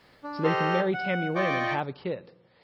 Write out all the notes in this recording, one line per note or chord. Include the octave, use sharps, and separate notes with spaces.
D4
G4 A4 C5 D#5 C6 F6
F#5
F4 D5 D#5 G5 C#6 D6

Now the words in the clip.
so that he can marry Tammy Lynn and have a kid.